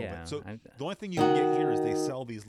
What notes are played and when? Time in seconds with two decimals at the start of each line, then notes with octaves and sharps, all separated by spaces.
1.17 D#3 D#4 F#4